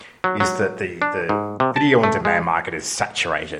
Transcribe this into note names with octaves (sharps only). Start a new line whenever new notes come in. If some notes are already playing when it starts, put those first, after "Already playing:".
F#3
F#3
D4
G#2
C3
A5
A3
G#3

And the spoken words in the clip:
is that the, the video on demand market is saturated.